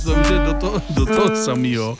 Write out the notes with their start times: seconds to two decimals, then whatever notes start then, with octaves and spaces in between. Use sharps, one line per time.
0.13 D4
1.07 A3